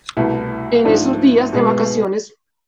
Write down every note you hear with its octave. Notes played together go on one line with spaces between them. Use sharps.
C2 B2 A3 E4
G#2 F3 A3 D4
B2 G#3 B3